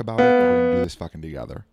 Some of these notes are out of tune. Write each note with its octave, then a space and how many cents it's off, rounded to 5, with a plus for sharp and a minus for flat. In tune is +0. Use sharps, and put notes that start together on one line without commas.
B3 +0 F5 -10